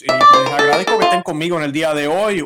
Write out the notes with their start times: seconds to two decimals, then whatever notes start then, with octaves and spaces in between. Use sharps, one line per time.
0.09 E5
0.21 D5
0.33 C5
0.46 A#4
0.59 A4
0.73 A#4
0.87 A4
1.02 F4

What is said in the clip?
Y les agradezco que estén conmigo en el día de hoy.